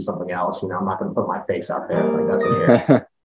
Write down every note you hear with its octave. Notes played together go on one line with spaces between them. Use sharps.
G3 G#3 A#3
D5 D#6 A#6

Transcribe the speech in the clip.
something else. You know, I'm not gonna put my face out there. Like that's embarrassing.